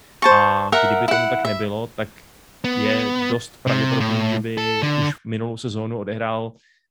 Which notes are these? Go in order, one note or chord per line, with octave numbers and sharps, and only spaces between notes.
C5 A5 C#6
A#4 E5 F#5
E4 F#5
E5
B3
C3
A2
A4
D3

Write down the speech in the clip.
a kdyby tomu tak nebylo, tak je dost pravděpodobný, že by už minulou sezónu odehrál